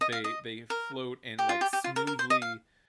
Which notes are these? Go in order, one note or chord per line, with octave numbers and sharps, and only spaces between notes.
D#5
F5
D#5
A#4
G4
F4
G4
G4
F4
A#4
A#4
C5
D#5
F5